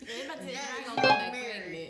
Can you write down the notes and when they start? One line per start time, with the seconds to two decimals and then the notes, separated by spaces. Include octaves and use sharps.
0.97 G5
1.03 C5
1.10 G#5